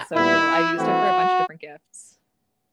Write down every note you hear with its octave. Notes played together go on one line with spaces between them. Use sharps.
A#2 G3 B3 E4
E3 A3 C4 E4 F#4